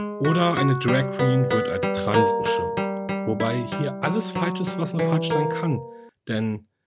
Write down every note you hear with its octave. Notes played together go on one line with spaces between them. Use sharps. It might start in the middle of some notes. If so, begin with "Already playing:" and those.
Already playing: G#3
F#4
F#4
G3
B3
B3
G3
A#3
A#3
G3
G3
E4
G3
F#3
F#3
G3
E3
A#3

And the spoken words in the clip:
Oder eine Drag Queen wird als trans beschimpft. Wobei hier alles falsch ist, was nur falsch sein kann. Denn